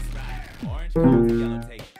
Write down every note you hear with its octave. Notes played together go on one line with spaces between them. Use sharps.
E3
C3
A#2